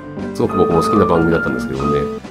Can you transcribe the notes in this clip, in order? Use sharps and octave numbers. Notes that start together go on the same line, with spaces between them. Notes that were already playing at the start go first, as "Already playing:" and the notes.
Already playing: D3
G3
A3 D#6
D#6
A3 D#6
D6
A#2 F6
F6
A#2
A3 D#6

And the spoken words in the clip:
すごく僕も好きな番組だったんですけどね、